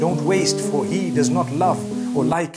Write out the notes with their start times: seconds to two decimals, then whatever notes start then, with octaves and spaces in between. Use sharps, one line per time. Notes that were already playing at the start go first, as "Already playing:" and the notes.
Already playing: A#3
0.10 D3
0.36 G3
0.62 G#3
0.88 B3
1.14 B2
1.40 B2
1.65 G#3
1.91 B3
2.16 D#3